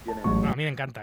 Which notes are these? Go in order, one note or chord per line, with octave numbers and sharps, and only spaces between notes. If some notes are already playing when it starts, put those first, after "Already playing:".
A5
A1 G#2 F#3 C#6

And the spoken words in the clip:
tienes a mí me encanta, ¿eh?